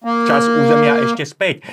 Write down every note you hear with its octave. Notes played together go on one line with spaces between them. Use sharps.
A#3